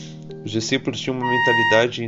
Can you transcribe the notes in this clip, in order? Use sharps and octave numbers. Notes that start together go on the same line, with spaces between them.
A#5